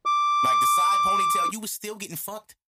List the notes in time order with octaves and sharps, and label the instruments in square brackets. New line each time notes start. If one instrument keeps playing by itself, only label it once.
[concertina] D6